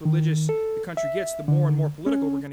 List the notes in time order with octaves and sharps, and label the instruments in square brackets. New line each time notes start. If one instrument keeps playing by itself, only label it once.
[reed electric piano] D#3
A4
E5
D3
C#4